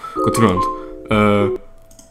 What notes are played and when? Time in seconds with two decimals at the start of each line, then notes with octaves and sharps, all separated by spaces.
0.04 E6
0.16 D#4 F#4 A4 C5 D#6
0.36 C#6
0.57 C6
1.40 F#4